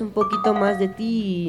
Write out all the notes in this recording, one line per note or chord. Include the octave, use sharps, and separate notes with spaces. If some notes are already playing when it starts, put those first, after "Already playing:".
D6
D#6
F#5
F5
F5